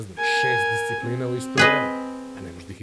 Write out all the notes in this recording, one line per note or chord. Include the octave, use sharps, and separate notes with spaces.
A#4 G#5
C4
G#4 B4 D#5